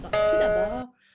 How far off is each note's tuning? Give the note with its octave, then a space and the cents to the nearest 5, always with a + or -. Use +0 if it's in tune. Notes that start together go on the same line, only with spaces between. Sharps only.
G#3 +20